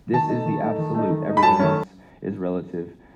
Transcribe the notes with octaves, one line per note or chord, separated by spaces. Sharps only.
D#3 A5
A3 D#4
D#3
A3 D#4
D#3
A3 D#4
D#3
A3 D#4
B5
F#2 A5
D#3 A3 C#4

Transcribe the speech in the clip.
This is the absolute. Everything else is relative